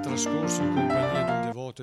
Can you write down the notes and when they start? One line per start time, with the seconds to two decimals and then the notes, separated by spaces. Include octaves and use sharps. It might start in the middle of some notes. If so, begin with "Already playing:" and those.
Already playing: G2 F5
0.09 A#3
0.26 D4
0.43 F3
0.60 G2
0.76 C3 G5
0.90 C2 E5
1.02 D5
1.11 F3 E5
1.28 A#3 F5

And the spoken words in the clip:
trascorso in compagnia di un devoto